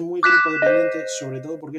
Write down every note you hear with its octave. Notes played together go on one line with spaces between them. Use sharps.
D6 F#6 B6 E7
C5 D#5